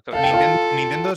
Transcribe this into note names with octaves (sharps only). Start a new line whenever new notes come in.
A4 F5
G5
F4 F5